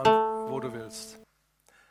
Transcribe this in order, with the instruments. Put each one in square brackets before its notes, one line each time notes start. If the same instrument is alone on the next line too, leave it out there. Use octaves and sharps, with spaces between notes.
[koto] A3